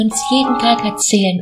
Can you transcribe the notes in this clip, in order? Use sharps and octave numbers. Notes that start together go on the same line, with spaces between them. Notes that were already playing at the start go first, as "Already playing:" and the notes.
G5 G#5 C#6
D4 G#4 E6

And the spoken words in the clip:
uns jeden Tag erzählen,